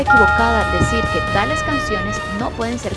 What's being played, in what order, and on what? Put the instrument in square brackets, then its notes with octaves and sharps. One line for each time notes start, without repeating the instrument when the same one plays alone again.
[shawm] D#5 [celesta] G#5 F6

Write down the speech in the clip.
equivocada al decir que tales canciones no pueden ser